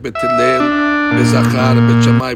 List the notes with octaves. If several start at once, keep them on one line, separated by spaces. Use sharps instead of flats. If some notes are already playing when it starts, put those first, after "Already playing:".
E5
D4
A#2
A#2